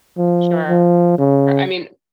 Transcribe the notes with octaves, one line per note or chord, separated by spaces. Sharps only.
F3
F3
C#3